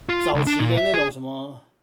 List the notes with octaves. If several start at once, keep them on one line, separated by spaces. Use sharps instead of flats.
F4
C#2
D4
A#2
E5
G#4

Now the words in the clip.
早期的那种什么，